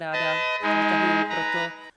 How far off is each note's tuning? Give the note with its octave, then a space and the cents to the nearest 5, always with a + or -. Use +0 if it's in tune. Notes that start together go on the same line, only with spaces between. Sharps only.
B4 +35 D#5 +20 A5 +5
G#3 +0 D#4 +35
B4 +0 A#5 +0